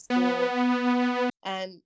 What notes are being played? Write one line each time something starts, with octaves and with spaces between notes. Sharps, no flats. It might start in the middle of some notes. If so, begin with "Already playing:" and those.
B3